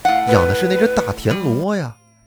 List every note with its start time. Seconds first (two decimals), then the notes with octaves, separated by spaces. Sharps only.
0.05 A2 F5 F#5
0.27 B4
1.31 G3